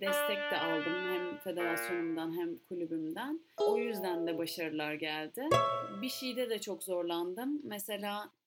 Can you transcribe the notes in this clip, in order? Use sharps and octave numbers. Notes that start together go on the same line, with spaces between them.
D4
A#2
G#4 B4 E5
C#5 E5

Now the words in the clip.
destek de aldım hem federasyonumdan hem kulübümden. O yüzden de başarılar geldi. Bir şeyde de çok zorlandım. Mesela